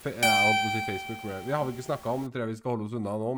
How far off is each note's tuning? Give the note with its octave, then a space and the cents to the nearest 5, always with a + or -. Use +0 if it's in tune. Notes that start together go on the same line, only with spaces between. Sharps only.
G5 -20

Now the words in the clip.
Jeg holdt på å si Facebook. Vi har vi ikke snakka om, det tror jeg vi skal holde oss unna nå,